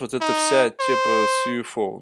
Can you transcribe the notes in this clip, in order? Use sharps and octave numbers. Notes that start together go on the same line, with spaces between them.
D#4
C5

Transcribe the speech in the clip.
вот эта вся тема с UFO.